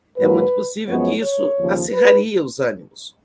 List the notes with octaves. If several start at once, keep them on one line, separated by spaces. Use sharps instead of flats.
G#2 F#3 A#3 B4
F#2 F3 G#3 B3 C#5
C#5
D#2 C#3 F3
B4